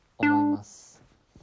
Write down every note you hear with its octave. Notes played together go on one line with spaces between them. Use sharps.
D4